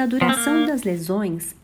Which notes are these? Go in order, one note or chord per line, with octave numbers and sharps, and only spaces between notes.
F3
C4
A#3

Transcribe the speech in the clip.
a duração das lesões